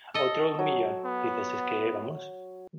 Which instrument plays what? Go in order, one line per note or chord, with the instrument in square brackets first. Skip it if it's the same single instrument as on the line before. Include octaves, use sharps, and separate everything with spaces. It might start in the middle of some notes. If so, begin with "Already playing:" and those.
[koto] A4 D#5
[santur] F#3 E6
[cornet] B3